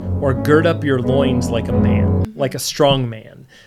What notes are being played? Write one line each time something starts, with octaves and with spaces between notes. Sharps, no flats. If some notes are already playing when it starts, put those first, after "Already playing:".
Already playing: F#1 F2 C#3
G#1 G#2 A3 C#4
F1 F2 C#3 G#3 B3
G#1 F#2 C#3 G#3 B3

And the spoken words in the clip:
or gird up your loins like a man, like a strong man.